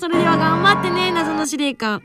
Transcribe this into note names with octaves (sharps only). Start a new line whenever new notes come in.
F#1 F#2 C#3 G#3 C#6
B5
C#6
B5
C#6
B5
G#5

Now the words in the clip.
それでは頑張ってね。謎の司令官。